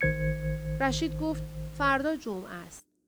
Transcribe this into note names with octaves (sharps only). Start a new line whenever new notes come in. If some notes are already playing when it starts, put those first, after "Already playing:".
A1 D#3 C5 G#6 C#7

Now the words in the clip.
رشید گفت فردا جمعه است.